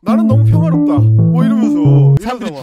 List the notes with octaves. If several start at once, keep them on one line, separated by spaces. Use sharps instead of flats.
A3
A2
E3
D4
A2
E3
A3
D4
C#3